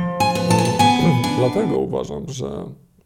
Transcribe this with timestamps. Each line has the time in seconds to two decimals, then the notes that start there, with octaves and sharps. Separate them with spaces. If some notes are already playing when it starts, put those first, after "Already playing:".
Already playing: F3
0.20 G#5
0.35 B3
0.50 A5
0.58 G#5
0.65 A5
0.79 B3 G#5
1.24 D4 G#5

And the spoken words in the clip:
I dlatego uważam, że